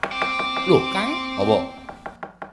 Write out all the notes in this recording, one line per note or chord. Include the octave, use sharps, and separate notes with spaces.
C4 G5 D6